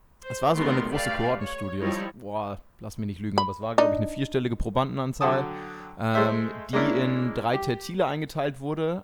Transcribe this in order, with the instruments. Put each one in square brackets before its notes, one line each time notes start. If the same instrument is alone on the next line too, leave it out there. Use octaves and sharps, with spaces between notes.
[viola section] C5
D#3 G3 A3 B3 A#4 C6
A3 G4 B4 D5 F5
C#5
F3 G3 D#4 E4 C#5
[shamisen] B5
D4 D#4
[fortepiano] D3 F#3 F#5 G5 A5 D#6
G#3 A3 A4 C5 E5
G#3 A#3 C#4 D4 E4
G4